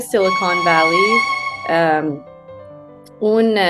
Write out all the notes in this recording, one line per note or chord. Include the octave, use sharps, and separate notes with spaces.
C#6 C#7